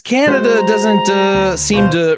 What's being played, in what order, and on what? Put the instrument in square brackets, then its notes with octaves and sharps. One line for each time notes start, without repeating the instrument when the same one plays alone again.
[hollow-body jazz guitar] G#3 F#4 [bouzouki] C5
[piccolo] A#5
[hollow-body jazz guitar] D2
[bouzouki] B2 F4 C5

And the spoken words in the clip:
Canada doesn't uh, seem to